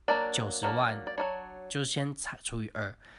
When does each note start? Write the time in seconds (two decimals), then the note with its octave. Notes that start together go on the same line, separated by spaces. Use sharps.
0.08 F#3 A#3 D4 D5
0.63 F#3 A#3 D4
1.07 D5
1.18 F#3 A#3 D4 C#5